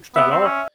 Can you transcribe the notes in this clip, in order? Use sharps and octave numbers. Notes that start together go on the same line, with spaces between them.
B3 E5
C4
C#4